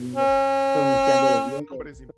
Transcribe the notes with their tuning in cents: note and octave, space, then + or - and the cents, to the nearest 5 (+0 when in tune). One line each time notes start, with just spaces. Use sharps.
C#4 -30